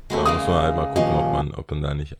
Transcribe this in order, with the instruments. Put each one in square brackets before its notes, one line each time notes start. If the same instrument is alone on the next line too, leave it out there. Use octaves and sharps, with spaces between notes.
[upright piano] D2 A3 [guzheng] G#3 B3 E4
[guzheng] C#3 G#3 A#3 [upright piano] D#6
[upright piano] D#1 D#5 [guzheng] F3 C#4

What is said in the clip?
Da muss man halt mal gucken, ob man, ob man da nicht.